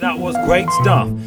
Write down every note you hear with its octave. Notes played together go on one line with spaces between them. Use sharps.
B3
F5
E3
C6
B2